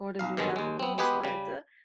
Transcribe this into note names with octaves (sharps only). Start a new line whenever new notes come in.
B1 F5
G2 B2 D3 D#3 G#3
D#2 G#3
B3 C4
G#3 B3 G4 G#4 B4
C#3 G3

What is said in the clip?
Orada Dünya Kupamız vardı.